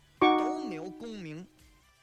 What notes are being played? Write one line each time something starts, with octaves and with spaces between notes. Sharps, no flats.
D#4 F#4 C#6 D6